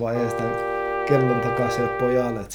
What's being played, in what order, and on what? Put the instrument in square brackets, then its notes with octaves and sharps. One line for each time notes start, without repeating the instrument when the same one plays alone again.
[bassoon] A#2 [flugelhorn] G4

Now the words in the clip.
vaiheessa tämän kellon takaisin pojalle. Että